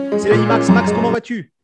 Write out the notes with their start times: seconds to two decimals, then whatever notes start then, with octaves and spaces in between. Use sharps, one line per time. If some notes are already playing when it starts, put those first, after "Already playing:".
Already playing: C#4
0.12 G#3
0.31 A#2
0.50 C#4
0.68 F#2
0.87 G#3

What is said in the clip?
C'est l'ami Max. Max, comment vas-tu?